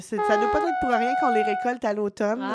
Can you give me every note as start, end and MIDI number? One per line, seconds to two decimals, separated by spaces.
0.18 0.66 68
0.67 1.75 78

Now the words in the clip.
C'est- Ça doit pas être pour rien qu'on les récolte à l'automne, Mhm.